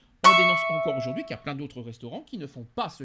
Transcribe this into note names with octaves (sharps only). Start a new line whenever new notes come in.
E5 C#6